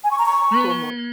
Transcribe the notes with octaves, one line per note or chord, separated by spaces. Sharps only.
G#5
C#6
A#5
C#6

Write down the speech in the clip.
うんと思う。